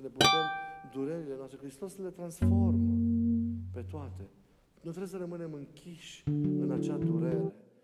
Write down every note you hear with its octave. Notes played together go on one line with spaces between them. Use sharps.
G5 D6
F#2 A#3
D3
F#3
E4
E3
G4